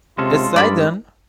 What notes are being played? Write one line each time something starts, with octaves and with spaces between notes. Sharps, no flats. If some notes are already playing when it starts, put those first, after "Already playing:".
C3 G#3 C#4 F4 A4
G2 D5 B5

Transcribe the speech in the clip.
es sei denn,